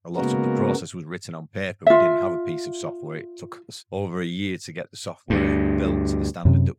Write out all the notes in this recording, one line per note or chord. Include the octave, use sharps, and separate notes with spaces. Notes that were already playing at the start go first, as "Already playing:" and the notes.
C#3 G#3 A#3 B3 F#4 A#4
F4 E5
D2 G2
F#2 C3